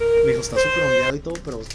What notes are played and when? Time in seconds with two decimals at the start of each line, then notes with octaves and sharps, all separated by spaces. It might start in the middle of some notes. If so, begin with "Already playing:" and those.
Already playing: A#4
0.56 C5